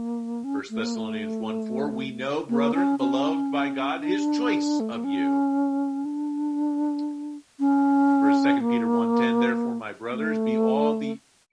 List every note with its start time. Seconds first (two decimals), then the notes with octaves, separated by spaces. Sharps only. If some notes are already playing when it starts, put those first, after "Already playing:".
Already playing: A#3
0.44 C#4
0.70 A3
0.82 A#3
0.95 A3
2.49 A#3
2.74 C#4
2.99 C#4
4.02 D4
4.80 A3
4.92 A#3
5.04 C#4
6.05 D4
7.60 C#4
8.61 A#3
10.10 A#3
10.14 A3